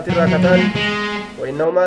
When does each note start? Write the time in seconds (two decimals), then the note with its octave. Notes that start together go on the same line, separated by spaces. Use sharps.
0.09 F#3
0.27 F#3
0.43 F#3
0.52 A#3
0.59 G#3
0.75 G#3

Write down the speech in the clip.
تراكتان وإنهما